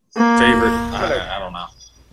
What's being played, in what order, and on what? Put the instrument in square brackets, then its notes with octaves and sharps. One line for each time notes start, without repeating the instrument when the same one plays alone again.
[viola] A#3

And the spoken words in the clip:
favorite, I, I don't know.